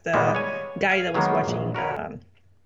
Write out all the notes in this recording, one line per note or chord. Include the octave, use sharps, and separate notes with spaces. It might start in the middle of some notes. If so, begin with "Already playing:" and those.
A#2 D#3 G3 G#3 B3
C#5 G#5
F5 G#5
D#3 F#3 G#3 A#3 B3
A#1
F#4 A#4 B4 C#5